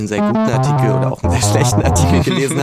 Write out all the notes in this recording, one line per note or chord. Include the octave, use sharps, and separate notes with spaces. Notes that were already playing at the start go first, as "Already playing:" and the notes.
G#3
A3
C3
D3
C3
F2
G#2
A2
B2
G#2
E2
G#2
F2